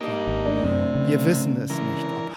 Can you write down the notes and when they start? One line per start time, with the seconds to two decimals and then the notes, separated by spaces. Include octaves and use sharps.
0.01 A#3 D4 D#4 G4
0.27 G#1
0.46 A2 F#3 D4
0.64 F#2 C3 C4
0.95 C#3
1.70 C3 E3 G#3 A#4